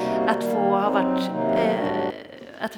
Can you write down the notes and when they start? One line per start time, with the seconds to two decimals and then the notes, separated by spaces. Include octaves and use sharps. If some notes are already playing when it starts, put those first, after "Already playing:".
Already playing: C3 G3 A#3 D#4 F#4
0.35 D#3 G3 A#3
0.81 F#3 C4 D#4
1.28 C3 D#3 F#3 A#3 D#4
1.74 A2 G3 D4 F#4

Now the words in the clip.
att få ha varit, att